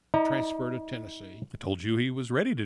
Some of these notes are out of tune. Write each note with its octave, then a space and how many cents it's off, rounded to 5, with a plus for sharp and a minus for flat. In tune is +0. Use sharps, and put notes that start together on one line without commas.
D#4 +45 D#5 -40 A#5 +0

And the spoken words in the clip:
transfer to Tennessee. I told you he was ready to.